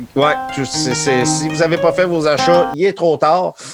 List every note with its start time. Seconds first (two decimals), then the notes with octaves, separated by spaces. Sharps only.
0.22 C4
0.49 F5
0.74 D#3
0.91 A#4
1.06 C4
1.21 D#3
1.49 D#5
1.77 C#5
2.38 C4
2.54 A#3